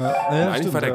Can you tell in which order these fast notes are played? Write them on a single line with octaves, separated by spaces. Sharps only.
F5 C#5 G5 A5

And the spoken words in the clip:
Ja, und eigentlich stimmt, war der ja.